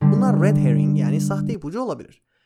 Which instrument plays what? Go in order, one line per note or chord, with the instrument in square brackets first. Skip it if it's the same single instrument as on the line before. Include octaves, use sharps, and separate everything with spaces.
[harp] D3 G3